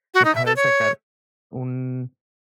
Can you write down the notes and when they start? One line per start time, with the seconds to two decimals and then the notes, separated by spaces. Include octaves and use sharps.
0.14 F#4
0.25 D#4
0.35 E5
0.46 A4
0.56 C#5